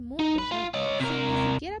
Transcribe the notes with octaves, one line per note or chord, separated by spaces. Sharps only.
D#4
B4
F4
C#5 D#5
C3 A#4